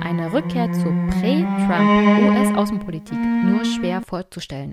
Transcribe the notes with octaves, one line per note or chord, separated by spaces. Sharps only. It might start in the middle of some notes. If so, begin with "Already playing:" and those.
Already playing: E3
F3
F#3
G3
G#3
A#3